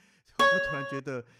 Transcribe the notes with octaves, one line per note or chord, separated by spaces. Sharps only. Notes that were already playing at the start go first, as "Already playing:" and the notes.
C#5